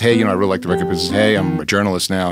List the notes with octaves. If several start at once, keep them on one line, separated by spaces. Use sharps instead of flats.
B3
F2 G4
C4 D4 F4
D#3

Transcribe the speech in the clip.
Hey, you know, I really like the record business. Hey, I'm a journalist now.